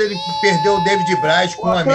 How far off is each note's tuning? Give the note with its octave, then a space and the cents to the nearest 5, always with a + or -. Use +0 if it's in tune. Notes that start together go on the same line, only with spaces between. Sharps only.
A5 -30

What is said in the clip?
ele perdeu o David Braz com o a menos.